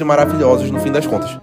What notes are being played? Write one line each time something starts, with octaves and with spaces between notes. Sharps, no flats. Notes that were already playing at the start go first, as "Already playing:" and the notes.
Already playing: D#3
D#4
F#2 E4
G#3 D4
F3 D#4
D#4
C3
E4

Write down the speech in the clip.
e maravilhosos no fim das contas.